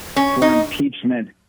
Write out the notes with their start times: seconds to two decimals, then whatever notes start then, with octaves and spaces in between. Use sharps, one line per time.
0.16 C#4
0.42 D#4